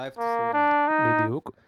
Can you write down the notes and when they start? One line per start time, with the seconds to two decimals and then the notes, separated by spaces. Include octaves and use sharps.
0.18 A#3
0.53 D4
0.88 D#4